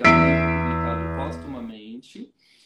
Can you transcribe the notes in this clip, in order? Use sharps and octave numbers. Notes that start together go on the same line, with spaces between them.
E2 E5 E6 B6 C7 D7